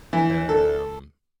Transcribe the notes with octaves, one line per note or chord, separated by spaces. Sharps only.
E3
A4